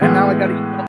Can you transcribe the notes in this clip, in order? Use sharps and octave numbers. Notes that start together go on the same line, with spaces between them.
A2 E3 G#3 B3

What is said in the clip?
And now I got to email